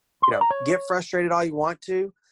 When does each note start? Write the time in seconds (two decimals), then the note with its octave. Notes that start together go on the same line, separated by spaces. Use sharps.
0.22 C6
0.32 D5
0.41 A#5
0.51 C#5